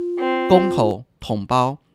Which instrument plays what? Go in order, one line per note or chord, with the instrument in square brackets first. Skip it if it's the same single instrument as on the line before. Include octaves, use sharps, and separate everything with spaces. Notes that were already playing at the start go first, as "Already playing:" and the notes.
Already playing: [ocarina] F4
[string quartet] C4